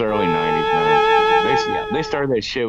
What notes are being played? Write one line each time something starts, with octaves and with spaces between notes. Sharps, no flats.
A4 G#5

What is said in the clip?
early '90s, man. They Yeah. they started that shit